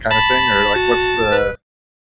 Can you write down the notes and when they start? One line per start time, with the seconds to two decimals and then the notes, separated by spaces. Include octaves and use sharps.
0.11 A5 B5
0.75 F#4
1.32 B4